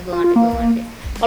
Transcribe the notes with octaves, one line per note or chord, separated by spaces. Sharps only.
F4
F4
A#3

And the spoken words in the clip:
gue ngerti gue ngerti. Kalau